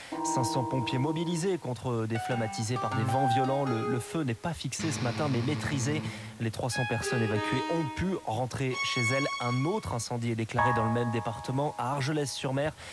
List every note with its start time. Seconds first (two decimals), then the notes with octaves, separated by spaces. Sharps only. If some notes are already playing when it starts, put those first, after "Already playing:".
0.11 D#3 E3 G5 C6
2.15 F#5
2.31 G3
2.76 G4
2.91 C3
3.08 G5
3.44 D#4
3.67 G#4
4.80 A2 G#3
6.71 G#5
7.01 G4 G#4
7.35 D#4
8.73 C#6
10.58 D#5 G#5 A#5 B5 C#6 G#6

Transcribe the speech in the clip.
500 pompiers mobilisés contre des flammes par des vents violents. Le, le feu n'est pas fixé ce matin, mais maîtrisé. Les 300 personnes évacuées ont pu rentrer chez elles. Un autre incendie est déclaré dans le même département, à Argelès-sur-Mer.